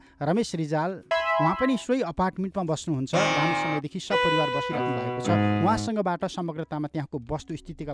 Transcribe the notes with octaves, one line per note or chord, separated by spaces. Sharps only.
E5 G#5 B5 C6
A#2 D#3 C4
B4
B2
G#2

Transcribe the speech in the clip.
रमेश रिजाल उहाँ पनि सोही अपार्टमेन्टमा बस्नुहुन्छ। लामो समयदेखि सपरिवार बसिराख्नु भएको छ। उहाँसँगबाट समग्रतामा त्यहाँको वस्तुस्थितिका